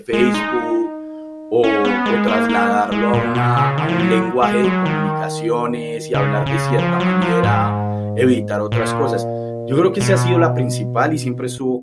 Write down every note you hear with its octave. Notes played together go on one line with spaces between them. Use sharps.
G#3
D#4
C#4
B3
G#3
A#3
A#3
G#3
A#2
B2
C#3
D#3
F3
F#3
G#3
F#3
D#3
C#3
C#3
F3
F#3
F3
G#2
A#2
B2